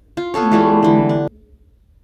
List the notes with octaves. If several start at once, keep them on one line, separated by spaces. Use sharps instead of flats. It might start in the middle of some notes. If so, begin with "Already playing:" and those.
F4
B3 F4 A4 C#5
E3 G3 A3 F4
D3 E3
D4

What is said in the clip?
Mm,